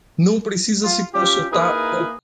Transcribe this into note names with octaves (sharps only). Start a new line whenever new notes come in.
F4
G3 C#4 F4 G4
A#3 D#4 E4 G#4 A#4 B4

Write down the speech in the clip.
não precisa se consultar o